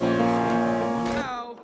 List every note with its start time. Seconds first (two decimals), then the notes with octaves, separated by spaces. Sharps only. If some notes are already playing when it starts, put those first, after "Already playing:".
Already playing: A#1 A#2 F3 C#4 C5 C#5
0.19 A#3
0.50 A#2
0.81 A#3